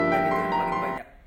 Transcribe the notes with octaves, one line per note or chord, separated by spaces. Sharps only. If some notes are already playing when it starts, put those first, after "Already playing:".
Already playing: G2 F3 A#3 E5
G5
C6
A#5
C6